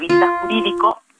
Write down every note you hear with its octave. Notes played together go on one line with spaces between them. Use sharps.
F4